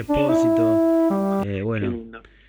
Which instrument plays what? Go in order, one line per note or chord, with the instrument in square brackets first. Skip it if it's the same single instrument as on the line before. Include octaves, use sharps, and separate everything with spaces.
[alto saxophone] D4
E4
G3